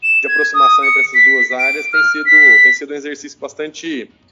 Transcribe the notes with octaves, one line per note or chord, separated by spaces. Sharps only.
E7
G#6
D#6
C#7
B6
D7
F6
B6